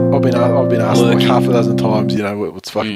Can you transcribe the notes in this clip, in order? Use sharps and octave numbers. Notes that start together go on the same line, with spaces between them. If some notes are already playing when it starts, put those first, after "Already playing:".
Already playing: A#2 F3 C4 F4 C5
D5
C3 G3 C4 F4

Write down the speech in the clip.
I've been, I've been asked like half a dozen times, you know, what's the fucking